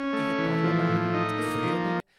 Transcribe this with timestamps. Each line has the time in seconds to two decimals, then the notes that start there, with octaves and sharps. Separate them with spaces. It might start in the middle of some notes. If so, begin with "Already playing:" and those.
Already playing: C#4
0.13 A3
0.38 E3
0.64 F3
0.88 A2
1.14 D#4
1.39 A#3
1.63 F3